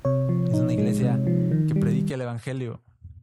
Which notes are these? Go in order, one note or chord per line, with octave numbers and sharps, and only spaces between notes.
C3 C#5
F3
D#4
G#3
C3
F3
D#3
G3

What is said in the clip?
es una iglesia que predica el Evangelio